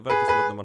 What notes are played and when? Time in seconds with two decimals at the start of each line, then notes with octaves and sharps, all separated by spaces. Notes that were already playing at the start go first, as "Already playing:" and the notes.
0.10 G#4 B4
0.28 G#4 B4